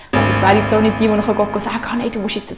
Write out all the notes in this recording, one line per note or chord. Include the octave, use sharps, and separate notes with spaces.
G#1 D2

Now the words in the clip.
Also ich wäre jetzt auch nicht die, die nachher sagen, ah, nein, du musst jetzt